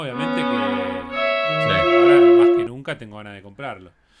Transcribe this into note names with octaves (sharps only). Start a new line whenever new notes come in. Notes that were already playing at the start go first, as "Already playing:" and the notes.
B3 C#4
C#5 E5
D#3
F4